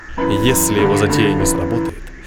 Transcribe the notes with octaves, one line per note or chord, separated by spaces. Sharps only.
F#2 E3 B4
F#2 E3
G2 D3 A4
G2 D3
F#2 E3 B4
E3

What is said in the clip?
Если его затея не сработает,